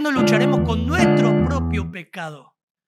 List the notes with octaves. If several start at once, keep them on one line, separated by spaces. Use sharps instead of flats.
D3 G#3 D4 F4
E2
D3 G#3 D4 F4
E2